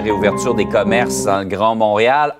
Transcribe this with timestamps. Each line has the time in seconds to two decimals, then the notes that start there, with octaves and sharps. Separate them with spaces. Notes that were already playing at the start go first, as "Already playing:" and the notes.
Already playing: C#2 G#5
0.10 A#5
0.20 C3 G3
0.32 C6
0.54 C#2
0.87 C3 G3
1.19 C3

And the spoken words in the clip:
réouverture des commerces dans le Grand Montréal.